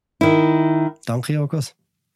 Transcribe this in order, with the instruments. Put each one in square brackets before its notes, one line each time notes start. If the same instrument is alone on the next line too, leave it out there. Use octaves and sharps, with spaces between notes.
[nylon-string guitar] D#3 E4